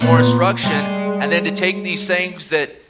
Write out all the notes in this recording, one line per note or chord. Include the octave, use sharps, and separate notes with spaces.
A#2 B3
G3 G#3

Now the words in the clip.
more instruction, and then to take these things that,